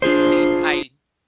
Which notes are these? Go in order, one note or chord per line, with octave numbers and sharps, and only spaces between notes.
D4 F4 G#4 C5